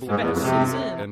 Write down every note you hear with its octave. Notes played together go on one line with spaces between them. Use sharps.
G#2
E2
F2
C3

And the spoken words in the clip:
borde ju din se syn. en